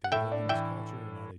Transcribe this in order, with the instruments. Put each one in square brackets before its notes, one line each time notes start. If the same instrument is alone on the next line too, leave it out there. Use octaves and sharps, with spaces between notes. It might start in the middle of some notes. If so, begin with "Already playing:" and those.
[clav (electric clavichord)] F#5
[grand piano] A2 [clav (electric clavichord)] E5 G5
[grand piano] D4
[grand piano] E3 [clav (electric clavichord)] E5 G5